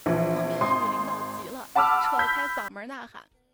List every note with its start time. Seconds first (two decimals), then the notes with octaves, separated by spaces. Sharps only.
0.06 A#1 E3 F3
0.61 G#1 C6 D#6
1.75 F#5 A5 B5 D6 E6 F6
2.18 B5 G6 B6